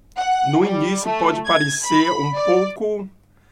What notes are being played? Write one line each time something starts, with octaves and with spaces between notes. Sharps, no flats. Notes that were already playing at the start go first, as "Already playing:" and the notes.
F#5
G3
A3
G#6
B5
D5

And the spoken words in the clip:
no início pode parecer um pouco